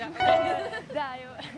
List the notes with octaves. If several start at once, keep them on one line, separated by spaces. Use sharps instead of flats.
F#5
E5